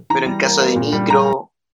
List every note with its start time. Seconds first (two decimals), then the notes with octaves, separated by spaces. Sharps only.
0.10 E3 A#5
0.26 G3
0.43 A#3
0.59 A#3
0.76 A#2
0.92 G3
1.10 G3 A#5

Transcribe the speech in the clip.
pero en caso de micro